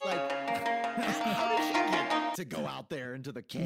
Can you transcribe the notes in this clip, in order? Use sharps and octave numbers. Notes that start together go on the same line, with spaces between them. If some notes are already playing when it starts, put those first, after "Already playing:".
Already playing: G#4 C#5
C#3
C#3
A#3
A#3
C#3
D#3
A#3
A#3
D#3
D#3 F4 A#4
A#3 C#4 F4
A#3 D#4